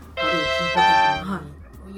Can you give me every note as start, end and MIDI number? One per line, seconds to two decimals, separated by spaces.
0.18 0.73 72
0.18 0.73 76
0.77 1.18 42
0.77 1.18 79
0.77 1.11 81